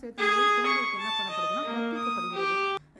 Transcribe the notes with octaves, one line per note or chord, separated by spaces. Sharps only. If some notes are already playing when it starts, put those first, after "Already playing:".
G#4
C#6
A5
D#5
A#3
D#6
G4